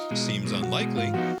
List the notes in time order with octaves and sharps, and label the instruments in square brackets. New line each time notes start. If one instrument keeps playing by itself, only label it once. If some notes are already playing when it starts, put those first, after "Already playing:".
Already playing: [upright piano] D#4 F4
[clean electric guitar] B2 G#3
B1
B2 G#3
[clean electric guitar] B1 [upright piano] F#4
[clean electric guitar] B2 G#3
[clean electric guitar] G#2 [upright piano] F4
[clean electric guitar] F3 B3 D#4 [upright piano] F#4